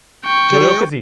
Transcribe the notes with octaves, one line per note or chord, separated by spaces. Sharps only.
G5 C#6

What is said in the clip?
Creo Creo que sí.